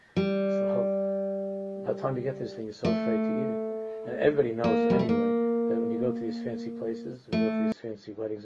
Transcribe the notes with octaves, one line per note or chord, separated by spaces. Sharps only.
G3
A3
A#3
G3
A3
A#3
A3